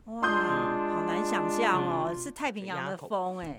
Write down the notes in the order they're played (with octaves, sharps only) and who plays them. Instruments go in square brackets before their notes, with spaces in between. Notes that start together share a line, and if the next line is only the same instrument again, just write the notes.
[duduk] G#3 [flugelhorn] D4 [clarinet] F4 [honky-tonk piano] C6 D#6 G6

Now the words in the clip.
哇，嗯，好难想象哦，是太平洋的风哎。